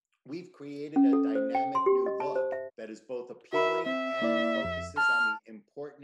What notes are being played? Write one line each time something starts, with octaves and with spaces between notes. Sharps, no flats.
C#4
A4
C5
G5
C6
G4
D#5
A5
C5
E5
F#4 A#4 E5 B5
C4 E5
A#3 E4 D5
F2
A5 F6